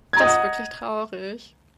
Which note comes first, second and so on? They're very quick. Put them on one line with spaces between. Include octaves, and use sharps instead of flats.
G#6 A#5 D#5 D#6 F#5